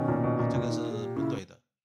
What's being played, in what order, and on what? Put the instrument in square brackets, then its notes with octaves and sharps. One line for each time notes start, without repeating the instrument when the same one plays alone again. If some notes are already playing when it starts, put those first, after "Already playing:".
Already playing: [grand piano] B2 D#3 [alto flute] C#4
[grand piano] A#2
B2
A#2
A#2
[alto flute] D#4
G#4
G4
[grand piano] C#3 [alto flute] E4